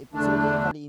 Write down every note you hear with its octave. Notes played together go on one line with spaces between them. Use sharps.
E2 D3 A3 D4